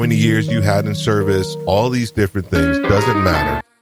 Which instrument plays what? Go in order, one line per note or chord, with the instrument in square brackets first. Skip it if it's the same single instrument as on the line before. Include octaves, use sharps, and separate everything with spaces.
[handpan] D#3
F#3 C#5
A#4
[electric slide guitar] C#4
E2 G4 B4 C5
G#4 A#5
D#4
A#2 A3 B4 A5